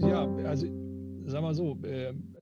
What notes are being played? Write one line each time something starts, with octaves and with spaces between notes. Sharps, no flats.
F#2 G3 C4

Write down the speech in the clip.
Ja, also sag mal so, äh,